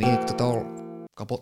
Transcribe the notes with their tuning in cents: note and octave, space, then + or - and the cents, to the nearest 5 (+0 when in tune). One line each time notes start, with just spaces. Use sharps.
E3 +45 A#3 -35 G4 -45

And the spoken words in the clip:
eigenlijk totaal kapot